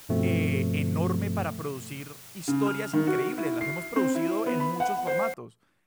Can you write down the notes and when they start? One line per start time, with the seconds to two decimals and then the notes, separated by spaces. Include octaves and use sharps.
0.09 G2 B2 F3 A3 C4
2.48 C#3
2.67 F6
2.93 D#3
3.07 F#4
3.38 E4
3.61 C7
3.96 C4
4.15 E4
4.46 B3
4.60 B5
4.80 F#5
5.07 C5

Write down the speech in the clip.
eh, enorme para producir historias increíbles. Las hemos producido en muchos formatos.